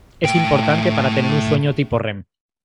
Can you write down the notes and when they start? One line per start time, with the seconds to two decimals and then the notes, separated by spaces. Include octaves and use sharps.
0.24 A2 G5